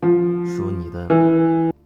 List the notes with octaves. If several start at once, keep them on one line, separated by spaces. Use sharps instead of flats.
F3
E3